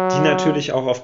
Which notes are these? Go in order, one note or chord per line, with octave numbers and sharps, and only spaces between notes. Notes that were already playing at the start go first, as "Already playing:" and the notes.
Already playing: F#3